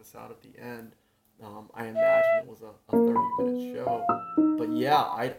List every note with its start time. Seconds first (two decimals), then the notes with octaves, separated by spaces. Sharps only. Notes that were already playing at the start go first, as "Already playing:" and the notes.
1.96 E5
2.93 A#3
3.16 B5
3.38 B3
3.87 F5
4.09 E6
4.37 D#4
4.92 B5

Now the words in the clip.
us out at the end. Um, I imagine it was a, a 30 minute show. But yeah, I,